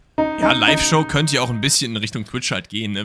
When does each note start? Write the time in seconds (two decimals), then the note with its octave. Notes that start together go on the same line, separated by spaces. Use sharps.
0.18 D#4
0.42 D#4
0.68 D#4